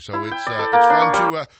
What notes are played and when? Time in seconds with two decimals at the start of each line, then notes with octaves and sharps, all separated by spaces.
0.13 E4
0.31 G5
0.47 D5
0.59 A4
0.73 A#3
0.90 D4
1.02 C#6
1.13 G3